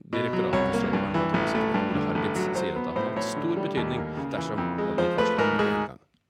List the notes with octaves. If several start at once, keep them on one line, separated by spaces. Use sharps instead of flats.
B2
F#3
C2 C#5
A#3
G2
E3
A1
A3
G2
D3
A1
F#3
F#3 C5
B3
A2 C5
A2 C#5
D3
G3
D#2
A#3
C#3
E3
F2
G#3
F3 C5
A3 B4
G#2 A#4
G#2 G#4